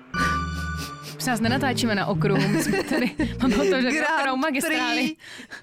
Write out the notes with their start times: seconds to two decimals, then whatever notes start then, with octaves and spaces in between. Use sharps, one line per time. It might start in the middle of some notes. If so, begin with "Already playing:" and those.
0.14 D#2 F3 D6 F#6
1.44 A2 G3
2.15 D#3
2.66 G3 A#3 D4
3.19 A#1 A#3
3.42 F#3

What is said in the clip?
Nás nenatáčíme na okruhu, my jsme tady, máme to, že okrou magistrály.